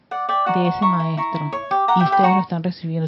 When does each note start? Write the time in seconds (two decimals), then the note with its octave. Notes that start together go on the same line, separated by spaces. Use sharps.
0.11 D5 F#5
0.29 D5 E5 G5
0.46 F#4 F#5 A#5
0.64 F#4
0.82 E4 A#5 C#6
1.00 E4
1.17 E4 A#5 C#6
1.35 E4
1.52 C#5
1.71 G4
1.88 G4 F#5 A#5
2.00 E5 G5
2.06 G4
2.12 G5 B5
2.23 F#4 A#5 C#6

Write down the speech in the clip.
de ese maestro y ustedes lo están recibiendo.